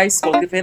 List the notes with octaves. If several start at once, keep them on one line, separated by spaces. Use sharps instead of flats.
D#4 G4
D4 F4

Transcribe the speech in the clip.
a escola, eu queria fazer